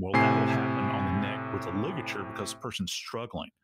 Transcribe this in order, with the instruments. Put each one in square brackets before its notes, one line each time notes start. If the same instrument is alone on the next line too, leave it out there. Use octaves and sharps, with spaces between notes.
[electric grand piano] A2 C3 G#5 C7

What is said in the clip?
Well, that'll happen on the neck with a ligature because the person's struggling.